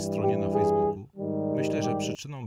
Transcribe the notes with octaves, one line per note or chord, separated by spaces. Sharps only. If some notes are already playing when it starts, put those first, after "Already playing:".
Already playing: G2 E3 G3
G4
G#4
G#2 D#3 G3
G4